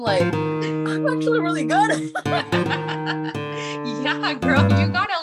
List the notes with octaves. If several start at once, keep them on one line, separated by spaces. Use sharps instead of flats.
D#3
F3
D#3
D3
F3
D#3
D3
F2
G2
G2